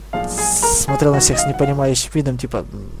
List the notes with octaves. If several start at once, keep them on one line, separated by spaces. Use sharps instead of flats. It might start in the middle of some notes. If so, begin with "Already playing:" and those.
B1 A#2 F3 G#3 F5
G#4 G#5
A#4 A#5
G#4 G#5
G#1 F#2 D#3 F#3 F#4 F#5
D#5
F5
F#5
F5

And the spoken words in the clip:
смотрел на всех с непонимающим видом, типа,